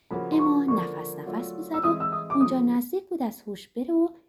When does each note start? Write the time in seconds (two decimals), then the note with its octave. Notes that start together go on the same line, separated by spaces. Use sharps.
0.11 C#3 F3 A#3 C#4 F#4 B5
0.32 C6
0.39 C#6
0.68 D3 F3 A#3 D4 C#6
1.26 F#3 A3 D4 F4
1.74 E6
1.83 E3 G#3 C4 E4 D#6
2.00 E6
2.12 D#6
2.30 D6
2.40 C#3 F3 A3 D#6